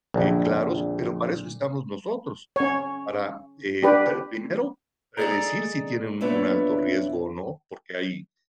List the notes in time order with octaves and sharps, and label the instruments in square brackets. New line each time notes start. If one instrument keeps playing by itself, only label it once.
[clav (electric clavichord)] A#1 F2 [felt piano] A#2 D3
[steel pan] C#4 C#5
D4 G4 B4
[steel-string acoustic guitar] G#4 A4 B4 D5 D#5 A#5
A#2 B3 D4 B4 C#5 E5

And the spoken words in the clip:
eh, claros, pero para eso estamos nosotros, para eh, primero predecir si tienen un, alto riesgo o no, porque hay,